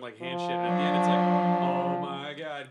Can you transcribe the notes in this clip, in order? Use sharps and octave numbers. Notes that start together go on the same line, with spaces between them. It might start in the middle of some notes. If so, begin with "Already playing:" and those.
F3
F#3 D4